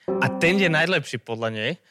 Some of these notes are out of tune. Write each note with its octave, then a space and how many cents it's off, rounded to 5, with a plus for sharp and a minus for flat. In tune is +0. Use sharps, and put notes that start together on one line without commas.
G3 -30 C4 +0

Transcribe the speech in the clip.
a ten je najlepší podľa nej.